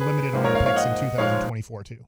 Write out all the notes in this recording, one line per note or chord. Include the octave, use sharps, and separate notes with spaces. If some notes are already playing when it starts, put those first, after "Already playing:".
Already playing: G#4 B4
G#2 F3 A#3
A#4 C#5
C#5 F5
C#5 F5
D#5 F#5
G#2 F3 G#3 C#5 F5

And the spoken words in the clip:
limited on our picks in 2024 too.